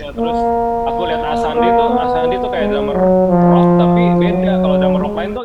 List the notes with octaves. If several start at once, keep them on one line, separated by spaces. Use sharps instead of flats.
A#3
A#3
B3
B3
G#3
F#3
F3
F#3
G#3